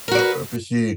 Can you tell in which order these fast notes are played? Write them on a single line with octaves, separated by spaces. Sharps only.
A#4 F#4 D5 B4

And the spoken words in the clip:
uh, π.χ.